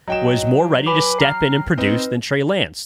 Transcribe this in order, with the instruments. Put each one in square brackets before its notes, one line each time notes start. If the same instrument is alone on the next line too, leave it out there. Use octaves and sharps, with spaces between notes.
[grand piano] F#3 G5 E7 [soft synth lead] D#5
[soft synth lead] B4 [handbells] G#5 B5 D6
[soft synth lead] A#5 [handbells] F6 C7
[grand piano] C4 D#4 [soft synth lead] B4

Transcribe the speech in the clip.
was more ready to step in and produce than Trey Lance.